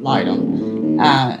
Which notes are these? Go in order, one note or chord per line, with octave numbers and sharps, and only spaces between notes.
A1
D1
D#1
A2
D#2
B1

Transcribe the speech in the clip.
litem. Uh,